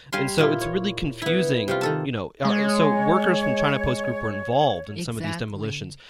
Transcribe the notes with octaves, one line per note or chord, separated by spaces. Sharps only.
G3 F5 G#5 C6
A#2 E4 F4
C#5
B3 E4
C3 G3 F4
D#3 A4 A5
G#3 C#5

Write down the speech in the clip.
And so it's really confusing you know, are, so workers from China Post Group were involved in some of these demolitions.